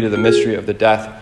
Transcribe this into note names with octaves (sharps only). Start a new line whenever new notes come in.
F4
G#4